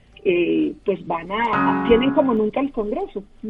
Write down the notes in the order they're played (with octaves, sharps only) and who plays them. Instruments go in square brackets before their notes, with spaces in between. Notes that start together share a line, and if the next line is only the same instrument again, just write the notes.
[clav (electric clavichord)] C#3 F#3 G#3 [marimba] C#4